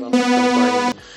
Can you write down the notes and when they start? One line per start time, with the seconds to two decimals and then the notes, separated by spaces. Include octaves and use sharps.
0.13 B3